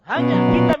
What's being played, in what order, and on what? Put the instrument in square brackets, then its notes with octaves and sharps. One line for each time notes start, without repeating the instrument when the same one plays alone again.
[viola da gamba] B2 [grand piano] C#4
[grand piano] F#3
A#2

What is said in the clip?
Hanya kita